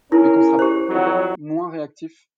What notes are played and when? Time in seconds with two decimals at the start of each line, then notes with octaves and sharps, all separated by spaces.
0.12 C#4 E4 G#4 A#4
0.59 G4 C5
0.89 F2 F#3